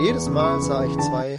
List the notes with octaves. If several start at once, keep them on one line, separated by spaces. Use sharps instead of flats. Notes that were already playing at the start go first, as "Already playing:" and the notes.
Already playing: E3 C#6
E2
C#3
C#6
C#3 B5
E3
E3
D3 A5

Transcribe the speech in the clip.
jedes Mal sah ich zwei